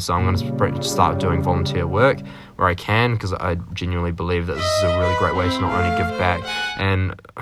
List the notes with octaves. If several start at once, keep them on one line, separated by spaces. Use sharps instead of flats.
A#2 C#3 G3
D#5 E5
B4 B5
C4 E4
A3 F5
C5
F#5 G#5